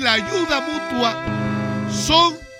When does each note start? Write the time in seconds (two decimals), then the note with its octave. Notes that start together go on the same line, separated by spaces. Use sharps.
0.17 E4
1.27 G#2 C3 G#3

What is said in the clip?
la ayuda mutua son